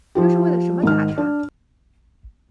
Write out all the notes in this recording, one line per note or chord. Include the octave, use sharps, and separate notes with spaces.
F3 F4 G4
G#2 D#3 F6
D4